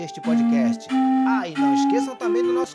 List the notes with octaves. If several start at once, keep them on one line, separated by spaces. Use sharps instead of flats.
A#3
C4
C#4
F4